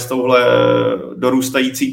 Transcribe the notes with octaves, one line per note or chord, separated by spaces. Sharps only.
B4